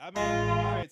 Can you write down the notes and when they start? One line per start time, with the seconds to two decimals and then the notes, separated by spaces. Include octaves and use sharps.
0.16 A1 A2 G#3 F4